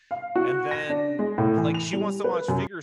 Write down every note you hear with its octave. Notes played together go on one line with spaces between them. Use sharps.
F5
F#4
A#6
D4
G#3
A2
E3
F7
G3
B4
F#2